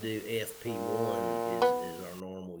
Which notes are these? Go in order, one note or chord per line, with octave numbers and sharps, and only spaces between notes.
A#2
B3